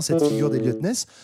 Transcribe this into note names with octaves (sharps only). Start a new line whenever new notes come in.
E3
D3
A2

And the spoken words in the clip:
cette figure d'Eliot Ness.